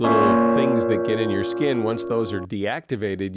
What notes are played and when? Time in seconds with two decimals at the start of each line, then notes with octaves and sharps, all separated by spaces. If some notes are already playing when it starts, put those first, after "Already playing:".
0.04 A#2 C#4 C5 E5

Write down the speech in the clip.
little things that get in your skin, once those are deactivated,